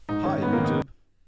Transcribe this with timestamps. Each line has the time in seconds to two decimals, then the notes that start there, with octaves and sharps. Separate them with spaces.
0.09 G#2 D#4
0.25 D#3 C#4
0.42 G#2 B3
0.53 A#3
0.58 D#3
0.64 D#4